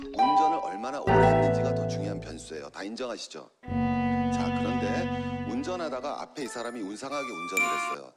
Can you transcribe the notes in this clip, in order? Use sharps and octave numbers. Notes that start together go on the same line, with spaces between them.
G5 B5
A1 A3 B3 G4 A#5
E5
F#1 A#3 B3
D6
F4 F#4 D7